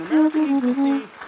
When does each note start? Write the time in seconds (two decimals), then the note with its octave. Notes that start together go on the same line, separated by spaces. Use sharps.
0.11 D#4
0.34 D#4
0.48 C#4
0.61 B3
0.75 C#4